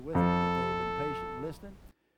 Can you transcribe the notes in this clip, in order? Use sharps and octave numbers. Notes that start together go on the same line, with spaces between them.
F2 A4